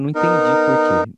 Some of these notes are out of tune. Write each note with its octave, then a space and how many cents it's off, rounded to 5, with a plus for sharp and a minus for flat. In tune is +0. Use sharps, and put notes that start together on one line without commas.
B3 +0 D#4 -15 A#4 -5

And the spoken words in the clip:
não entendi por quê.